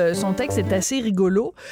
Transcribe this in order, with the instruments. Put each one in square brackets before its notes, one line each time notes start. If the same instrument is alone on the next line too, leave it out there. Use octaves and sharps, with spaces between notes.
[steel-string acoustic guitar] G3 D4 C#5
[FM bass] G2
[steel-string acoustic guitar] A3 E4